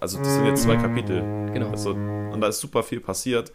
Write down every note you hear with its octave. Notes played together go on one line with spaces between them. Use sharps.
C#3
A#2
G#2
G#2